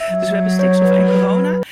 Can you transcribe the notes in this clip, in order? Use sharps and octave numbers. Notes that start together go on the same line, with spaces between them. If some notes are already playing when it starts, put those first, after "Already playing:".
Already playing: E5
F#3
C#5
B4
B4